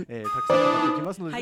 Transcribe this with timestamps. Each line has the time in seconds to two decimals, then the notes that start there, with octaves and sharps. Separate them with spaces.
0.25 D#6
0.50 E3 D4 C5 D5
0.79 D#4